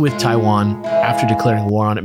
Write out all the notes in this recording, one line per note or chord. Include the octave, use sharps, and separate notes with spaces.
A2 G#3 F4
E3 G#3 E4 E5
F5